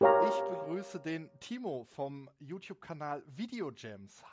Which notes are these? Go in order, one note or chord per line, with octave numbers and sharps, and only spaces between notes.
G4 A#4 C#5 F5 A#5